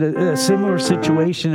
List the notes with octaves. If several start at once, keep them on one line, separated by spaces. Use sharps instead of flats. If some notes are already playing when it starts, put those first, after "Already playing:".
C4
C4
G4
C4
A2
D#4